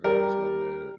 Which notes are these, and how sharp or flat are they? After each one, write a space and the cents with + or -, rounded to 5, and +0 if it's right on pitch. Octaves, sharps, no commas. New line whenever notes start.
G3 +0 A#4 +0 D5 +0